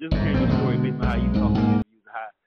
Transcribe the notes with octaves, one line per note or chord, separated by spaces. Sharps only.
G1 G#2
A#1 A2 C4
B2 D3 G#3
B1 G#3
C2 G#2
G#2 A#3